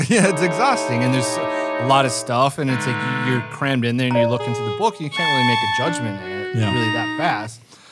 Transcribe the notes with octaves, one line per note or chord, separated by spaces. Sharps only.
A3 D#4 E4 G4 C#5 D#5
D3 G#3 A3 D#4 B4
D5 A#5
G#4
A5 C#6
D4
F#4
D#4 A#5